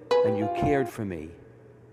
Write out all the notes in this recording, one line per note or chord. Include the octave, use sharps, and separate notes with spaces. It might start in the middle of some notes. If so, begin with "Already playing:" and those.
G#4 B4 G#5
G4 G5
F4 F5
F4 F5